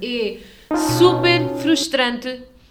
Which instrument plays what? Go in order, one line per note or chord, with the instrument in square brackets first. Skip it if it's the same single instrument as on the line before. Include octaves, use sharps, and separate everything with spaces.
[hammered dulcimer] C#4 G#4 A4 [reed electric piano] D#4 F4
[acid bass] B2